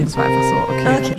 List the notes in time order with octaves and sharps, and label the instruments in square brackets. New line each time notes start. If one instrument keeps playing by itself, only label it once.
[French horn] C3 [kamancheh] A#4
[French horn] C3 [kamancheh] C5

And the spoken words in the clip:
und es war einfach so, okay, Okay.